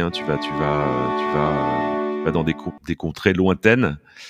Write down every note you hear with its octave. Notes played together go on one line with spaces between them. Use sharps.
A3 D4 F#4